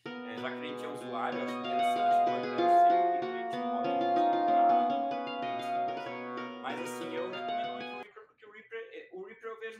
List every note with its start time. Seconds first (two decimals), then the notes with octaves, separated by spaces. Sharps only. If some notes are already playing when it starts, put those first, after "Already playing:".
0.06 B3 A#4
0.37 B2 B4
0.69 G#3
1.01 B2
1.32 B3 C#5
1.48 D#5
1.64 B2 F5
1.79 F#5
1.96 G#3 F5
2.11 D#5
2.26 B2 B4
2.43 G#4
2.58 F3 F4
2.89 F3 F#4
3.22 A#3 F#4
3.53 A#3 B3
3.84 F3 C#4
4.01 F4
4.16 F3 D#4
4.33 F4
4.48 A#3 C#4
4.69 B3
4.80 A#3
4.90 C#4
5.11 B3 B4
5.27 F5
5.42 B2 D#5
5.59 F5
5.75 F#3
5.88 A#4
5.97 B4
6.06 B2 C#5
6.37 B3 A#4
6.69 B2 A#4
6.78 B4
6.85 A#4
7.01 F#3 B4
7.17 D#5
7.32 B2 F5
7.48 F#5
7.64 B3 F#5
7.80 G#5